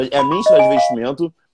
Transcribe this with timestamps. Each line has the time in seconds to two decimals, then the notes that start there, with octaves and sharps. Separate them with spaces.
0.19 B5
0.32 C#6
0.46 D#5
0.59 G#5
0.77 F5